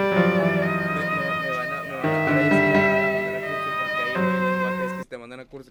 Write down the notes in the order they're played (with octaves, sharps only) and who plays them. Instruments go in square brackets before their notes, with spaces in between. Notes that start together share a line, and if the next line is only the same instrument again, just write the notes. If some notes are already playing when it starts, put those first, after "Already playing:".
Already playing: [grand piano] G3 [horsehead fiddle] D5
[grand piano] F#3
F3
E3
[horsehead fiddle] D#5
[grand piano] D#3 [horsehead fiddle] E5
[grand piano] D3
G3
G3
[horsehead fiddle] D#5
[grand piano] F#3 [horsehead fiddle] C5